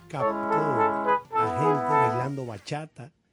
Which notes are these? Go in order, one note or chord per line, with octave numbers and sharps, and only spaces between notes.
G#3 C#4 E4 A4 C#5
A4
A4
G#4 B4
B3 E4 A4
G#4
A4